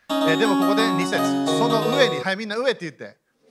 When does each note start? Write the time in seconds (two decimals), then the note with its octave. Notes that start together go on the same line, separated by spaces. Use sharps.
0.10 C#4 D#4
0.21 D#4
0.28 F#4
0.45 C#4 C#5
0.62 D#5
0.78 F#3 C#5
1.02 F#5
1.14 C#3 D#5
1.25 F#5
1.47 D#3 F#4
1.70 D#4
1.82 B3
1.92 F#4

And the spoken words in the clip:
えー、でもここで2節その上に、はいみんな上って言って。